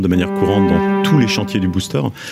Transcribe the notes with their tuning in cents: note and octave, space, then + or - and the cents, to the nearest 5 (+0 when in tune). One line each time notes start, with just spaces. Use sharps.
G3 +5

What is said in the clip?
de manière courante dans tous les chantiers du booster.